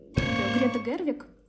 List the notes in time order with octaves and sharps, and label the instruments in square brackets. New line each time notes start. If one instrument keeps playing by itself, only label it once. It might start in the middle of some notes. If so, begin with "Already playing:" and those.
[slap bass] G#2 C#4 [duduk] A#3 [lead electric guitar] C5 C#5 [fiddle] C#6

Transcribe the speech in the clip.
как ее, Грета Гервик,